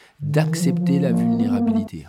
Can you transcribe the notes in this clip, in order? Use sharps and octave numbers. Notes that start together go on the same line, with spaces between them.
D3
D#3
E3
F#3
F3
F3
A#3
B3
A#3
A3